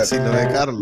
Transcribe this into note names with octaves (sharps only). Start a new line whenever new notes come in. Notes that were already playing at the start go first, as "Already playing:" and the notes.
C3
B2
C3